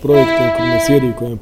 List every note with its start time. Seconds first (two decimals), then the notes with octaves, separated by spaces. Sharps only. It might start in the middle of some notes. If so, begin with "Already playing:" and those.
0.14 E4
0.57 E4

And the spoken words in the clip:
projektiem, kur mēs ierīkojam